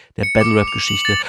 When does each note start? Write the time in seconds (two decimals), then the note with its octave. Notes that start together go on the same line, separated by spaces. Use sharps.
0.23 C#7
0.41 D6
0.68 F7
0.88 F#7
1.05 A6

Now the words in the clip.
der Battle Rap Geschichte.